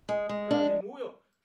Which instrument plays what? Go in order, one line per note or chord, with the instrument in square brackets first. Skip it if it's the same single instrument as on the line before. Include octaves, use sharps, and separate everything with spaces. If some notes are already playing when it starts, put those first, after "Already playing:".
[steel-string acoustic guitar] G#3
G#3
D4